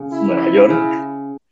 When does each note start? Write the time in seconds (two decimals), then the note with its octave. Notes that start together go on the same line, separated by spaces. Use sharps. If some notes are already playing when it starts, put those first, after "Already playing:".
Already playing: C#3
0.13 E4
0.70 C#3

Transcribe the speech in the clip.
Nueva York,